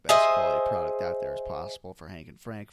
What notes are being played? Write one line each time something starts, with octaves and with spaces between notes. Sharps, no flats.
G#4 C5 D#5 E5